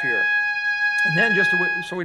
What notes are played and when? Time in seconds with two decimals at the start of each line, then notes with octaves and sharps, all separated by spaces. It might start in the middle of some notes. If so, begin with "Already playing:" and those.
Already playing: G#5
1.30 G#5